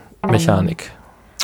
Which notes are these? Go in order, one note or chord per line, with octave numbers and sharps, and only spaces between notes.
G3
F3
E3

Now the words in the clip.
Mechanik.